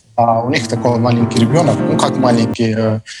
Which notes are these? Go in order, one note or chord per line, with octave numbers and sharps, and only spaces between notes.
A#2
A2
A#2
A2
A2
A#2
A#2
A2 C3
A#2 D3
C3 D#3
D#3 G3
F3 A3
A3 C4
C4
A#3 D4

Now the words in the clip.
а у них такой маленький ребенок, ну как маленький, э,